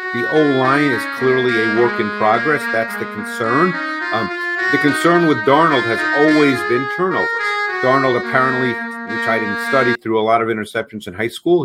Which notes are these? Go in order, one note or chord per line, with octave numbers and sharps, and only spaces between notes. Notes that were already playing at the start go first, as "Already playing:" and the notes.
Already playing: F#4
F4
D#4
C#4
A#3
A#3
G#3
A#3
A#3
G#3
A#3
C#4
D#4
F4
F4
F#4
D#4
D#4
D#4
F4
D#4
F4
G#4
A#4
G#4
F#4
A#3
A#3
A#3
A#3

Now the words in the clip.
The O line is clearly a work in progress. That's the concern. Um, the concern with Darnold has always been turnovers. Darnold apparently which I didn't study through a lot of interceptions in high school.